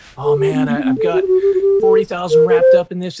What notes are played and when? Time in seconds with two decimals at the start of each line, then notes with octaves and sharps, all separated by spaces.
0.24 A4
0.39 G4
0.53 C4
0.68 A#3
0.77 D4
0.83 C4
0.98 A4
1.13 F#4
1.22 G4
1.27 F#4
1.41 G4
1.54 F#4
1.61 G4
1.81 A4
2.31 A#4
2.49 A#4
2.60 C5